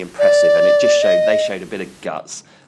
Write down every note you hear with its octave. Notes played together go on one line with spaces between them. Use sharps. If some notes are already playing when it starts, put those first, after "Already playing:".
D5
D#5